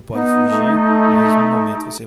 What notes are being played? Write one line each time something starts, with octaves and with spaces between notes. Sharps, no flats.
B3 D#4
A3